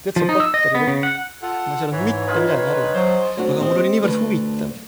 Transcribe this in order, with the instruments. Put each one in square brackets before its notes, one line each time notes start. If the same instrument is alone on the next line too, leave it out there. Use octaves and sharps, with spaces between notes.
[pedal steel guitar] F3
D#4
E6
D#5
B3
C#3
F#5
[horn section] F4 [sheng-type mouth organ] A4 F#5
[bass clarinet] G#2 [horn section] E3 [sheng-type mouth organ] C#5
[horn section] D#3 D4 B4 [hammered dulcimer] D#4 F4 G#4
[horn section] F3 C5 [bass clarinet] F#3
[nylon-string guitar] F#3 A3 C4 D4 F#4
D#2 C4 G4 D#5
D2 A3 B4